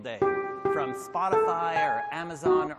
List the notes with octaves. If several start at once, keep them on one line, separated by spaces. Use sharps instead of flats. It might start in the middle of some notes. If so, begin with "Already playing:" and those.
G4
G4
A4
G#5
F#4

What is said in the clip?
day, from Spotify or Amazon